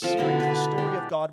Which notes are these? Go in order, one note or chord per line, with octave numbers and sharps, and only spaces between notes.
F3 C4 A4
B2 D3 E4 A#5
D4 B4
G#3 D4 G4